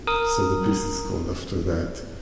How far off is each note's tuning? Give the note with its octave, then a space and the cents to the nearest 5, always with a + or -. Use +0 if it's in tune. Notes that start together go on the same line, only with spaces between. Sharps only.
A#4 -5 D#6 +0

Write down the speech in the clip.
So the piece is called after that.